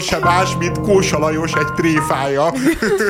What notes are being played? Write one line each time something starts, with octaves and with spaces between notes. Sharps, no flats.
F1 C6 F6
D#2
D#2
F1 C6 F6
D#2 A#5 D#6